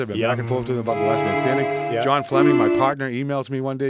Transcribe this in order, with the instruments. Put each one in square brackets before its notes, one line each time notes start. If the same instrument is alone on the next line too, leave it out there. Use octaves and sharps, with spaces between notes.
[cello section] A#2
[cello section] D3 E4 G#4 [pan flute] F5
[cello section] D4 E4 [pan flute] F4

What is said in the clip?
I've been Yep. back and forth with him about the Last Man Standing. Yep. John Fleming, my partner, emails me one day.